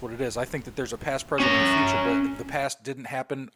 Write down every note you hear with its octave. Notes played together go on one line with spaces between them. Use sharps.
C#4 A#5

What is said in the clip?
what it is. I think that there's a past present and a future but the past didn't happen